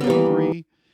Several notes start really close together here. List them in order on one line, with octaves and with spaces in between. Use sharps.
B3 A#3 G3 E3